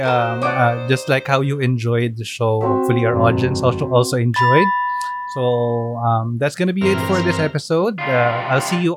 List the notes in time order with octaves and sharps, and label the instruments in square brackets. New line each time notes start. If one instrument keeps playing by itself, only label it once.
[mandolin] F#4 A#4 D#5 [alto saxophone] C5
[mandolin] D#4 D6 [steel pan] C#5 D5 F#5
[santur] C4 F#4 E5
[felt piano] G1 F2 G#2
[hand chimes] B5 A6
[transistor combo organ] G2 E3 C4 A#4 F6
[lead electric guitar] G3 F4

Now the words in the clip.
um uh, just like how you enjoyed the show, hopefully our audience also also enjoyed. So um, that's gonna be it for this episode. Uh, I'll see you